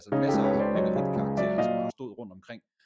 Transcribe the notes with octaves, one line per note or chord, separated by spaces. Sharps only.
C#3 C#4 D#4
G4 A4
C#2
B4 C#5
C#2
C5 D5
F#3 C#5 D#5
C#3
C#2
F#3 D5 E5
A#2 D#5 F5